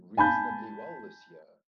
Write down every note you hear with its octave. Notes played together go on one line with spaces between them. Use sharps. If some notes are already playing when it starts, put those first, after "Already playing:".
G#5 A5 B5 G6